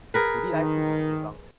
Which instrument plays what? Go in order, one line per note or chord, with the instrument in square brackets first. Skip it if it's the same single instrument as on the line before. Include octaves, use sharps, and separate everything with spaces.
[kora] G#4 A#4 B4
[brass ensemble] D#3